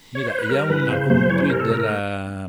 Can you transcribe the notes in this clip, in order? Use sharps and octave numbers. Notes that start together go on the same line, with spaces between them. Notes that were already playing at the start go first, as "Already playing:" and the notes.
C#5
C5
B4
G3 A#4
E3 B4
C#3 C5
F#2 C5
E3 C#5
C5
C3 A#4
A4
A3 A#4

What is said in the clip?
Mira, hi ha un, Al. un tuit de la,